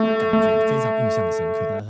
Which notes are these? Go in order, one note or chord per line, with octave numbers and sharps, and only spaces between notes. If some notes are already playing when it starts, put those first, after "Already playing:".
Already playing: A3
A3